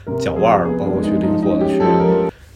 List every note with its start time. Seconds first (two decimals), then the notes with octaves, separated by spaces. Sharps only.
0.07 C3 A#4
0.35 F3 G#4
0.65 B3 G#4
0.84 D4
0.93 G#3
1.03 D#4
1.23 F3 D#4
1.42 D#4
1.52 C#4
1.61 G4
1.80 F3 A4
2.00 A#4
2.09 F3